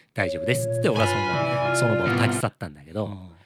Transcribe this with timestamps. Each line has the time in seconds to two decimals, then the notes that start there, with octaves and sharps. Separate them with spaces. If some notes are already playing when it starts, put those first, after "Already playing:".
0.19 C#5
0.55 A#2
0.97 G2 F4 B4 G#5
1.33 C3 E3 D5
1.62 F4
2.07 C2 A2 B3